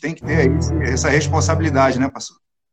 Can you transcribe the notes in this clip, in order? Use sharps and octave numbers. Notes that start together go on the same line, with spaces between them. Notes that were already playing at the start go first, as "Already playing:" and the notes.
E2 B2 E3
D3
F#2 C#3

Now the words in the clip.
tem que ter aí essa responsabilidade, né, pastor?